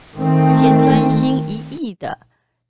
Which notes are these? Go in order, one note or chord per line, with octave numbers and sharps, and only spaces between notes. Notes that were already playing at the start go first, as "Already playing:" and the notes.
D#3 A3 C4